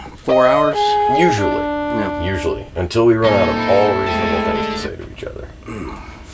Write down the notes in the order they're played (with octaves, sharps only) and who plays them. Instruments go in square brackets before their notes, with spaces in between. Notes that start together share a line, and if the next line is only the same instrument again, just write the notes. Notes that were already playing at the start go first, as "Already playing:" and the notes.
[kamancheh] D#5
G#4
D4
[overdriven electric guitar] G2 C#4 [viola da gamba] A#2 [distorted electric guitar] D#4 [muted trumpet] A4
[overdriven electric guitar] C4 E4
[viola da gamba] G#3 A3 [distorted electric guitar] G5 A5
[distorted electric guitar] D3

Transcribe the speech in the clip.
four hours. usually, Yeah. usually, until we run out of all reasonable things to say to each other.